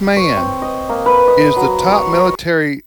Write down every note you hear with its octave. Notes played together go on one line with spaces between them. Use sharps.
C#5
C4
D#5
A#3
B4
D#5
F#3
C6
C#5
A#5